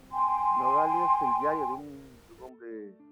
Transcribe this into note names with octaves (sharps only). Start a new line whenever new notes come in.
G5 G#5 C6